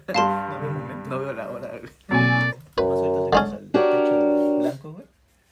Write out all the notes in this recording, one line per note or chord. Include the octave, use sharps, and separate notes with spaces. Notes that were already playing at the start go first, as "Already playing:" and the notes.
G2 G3 F5 A5 C6
B2 F#3 A#3 C4 D5 G#5
F#2 B4
D3 G#3 C#4
D4 F#4 G4 A#4 C#5 D5